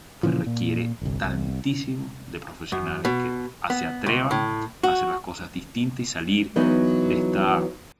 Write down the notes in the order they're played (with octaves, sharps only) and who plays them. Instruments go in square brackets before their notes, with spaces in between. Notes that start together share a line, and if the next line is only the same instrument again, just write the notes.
[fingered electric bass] A#2 C#3 E3 F3
A#2
G1 C2
C2
[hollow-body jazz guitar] F#2
B2
B3
C#2
A2
F#4
[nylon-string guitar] E3 F#3 B3 D#4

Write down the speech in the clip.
pues requiere tantísimo de profesionales que se atrevan a hacer las cosas distintas y salir de esta